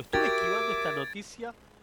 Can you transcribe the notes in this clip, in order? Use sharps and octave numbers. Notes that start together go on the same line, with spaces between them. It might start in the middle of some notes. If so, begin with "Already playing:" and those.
F#4 G4 A#4 E5 D6 G#6 A6 D7